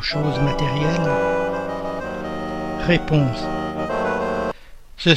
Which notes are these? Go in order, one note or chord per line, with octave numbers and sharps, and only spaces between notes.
F#2 E3 G3 E5
F#5
G5
B5
B5
C5
B4
C5
D#5
D#5
D#2 D#3 F#3 C5
D#5
F#5
E5
D#5
D#5
D#2 D#3 F#3 A3 C5
B4
C5